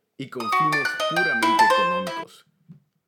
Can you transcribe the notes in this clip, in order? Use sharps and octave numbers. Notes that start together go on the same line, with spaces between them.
D#6
F#4
D5
F#6
D#5
G5
E4
A5
C5
E4